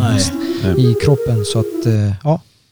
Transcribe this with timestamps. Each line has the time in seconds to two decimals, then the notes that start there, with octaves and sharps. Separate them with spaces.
0.06 C4
0.19 C#4
0.33 E4
0.46 F4
0.64 G4
0.82 G#4
1.00 A#4
1.18 A#4
1.36 G#4
1.53 F4
1.71 E4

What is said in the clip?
Nej. helst Nej. i kroppen. Så att, eh, ja.